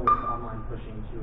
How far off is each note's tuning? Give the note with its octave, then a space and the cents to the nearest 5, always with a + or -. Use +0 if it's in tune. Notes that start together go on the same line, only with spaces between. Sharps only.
D6 +30